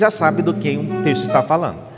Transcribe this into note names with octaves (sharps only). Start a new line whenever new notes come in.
A#2 G3 G#3
F#4
A4 D#5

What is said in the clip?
já sabe do que o texto está falando.